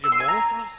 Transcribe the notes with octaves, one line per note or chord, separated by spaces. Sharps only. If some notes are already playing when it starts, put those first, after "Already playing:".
E6
C6
G#5
A#5